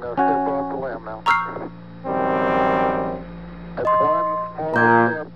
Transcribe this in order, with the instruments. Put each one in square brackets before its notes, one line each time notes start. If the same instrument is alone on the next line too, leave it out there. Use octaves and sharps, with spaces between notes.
[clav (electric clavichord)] C#4 F#4 C#5
[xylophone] A#5 C#6 E6 F6 G6 C7
[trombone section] F#2 D#3 G3 C4
[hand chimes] D#5 C6
[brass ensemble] A#2 [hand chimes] A#5 G6 G#6